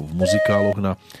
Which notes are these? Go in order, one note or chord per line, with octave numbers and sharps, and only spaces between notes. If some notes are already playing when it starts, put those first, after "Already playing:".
C#5
D#5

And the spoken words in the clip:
v muzikáloch na